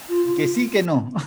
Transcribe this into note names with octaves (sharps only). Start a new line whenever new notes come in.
F4
F4
F4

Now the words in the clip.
Que sí, que no.